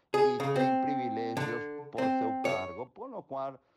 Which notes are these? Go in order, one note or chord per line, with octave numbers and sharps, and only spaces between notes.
G#4
C#3
C4
D3
C4
C#5